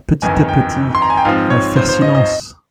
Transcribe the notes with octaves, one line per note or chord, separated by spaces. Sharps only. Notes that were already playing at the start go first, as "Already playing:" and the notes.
G1 F2 D#3 G#5
G5
C6
A#5
G#5
G5
G#2 F3 C4 F5
C#5
C5
C5
D#5
D#5